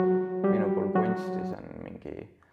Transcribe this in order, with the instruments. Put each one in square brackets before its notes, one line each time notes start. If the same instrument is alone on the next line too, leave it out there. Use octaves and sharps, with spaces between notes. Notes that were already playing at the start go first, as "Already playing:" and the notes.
Already playing: [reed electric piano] F#3 F#4
G3 G4
F#3 F#4